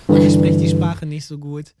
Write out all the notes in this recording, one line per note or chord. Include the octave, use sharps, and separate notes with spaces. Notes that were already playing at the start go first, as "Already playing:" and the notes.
G2 D3 E3